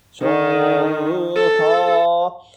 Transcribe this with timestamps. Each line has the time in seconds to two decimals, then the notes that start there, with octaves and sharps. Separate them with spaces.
0.22 D#3
1.36 A4